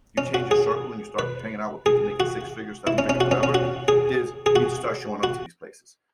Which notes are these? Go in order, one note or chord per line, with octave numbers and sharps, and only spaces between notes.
C#4
F#4
G#4
B4
G#4
F#4
E4
C#4
C#4
F#4
C#4
C#4
F#4
G#4
G#4
F#4
F#4